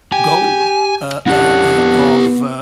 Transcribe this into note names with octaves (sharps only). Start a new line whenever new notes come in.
G4 G#5
F2 C#4 D4 E4 G4 F#5
B3